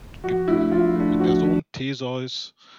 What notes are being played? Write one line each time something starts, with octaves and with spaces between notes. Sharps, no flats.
F3 F#4
A3 D4 E4
F3 F4
A3 D4
F3 F#4
D4